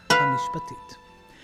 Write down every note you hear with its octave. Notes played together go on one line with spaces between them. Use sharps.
B4 F5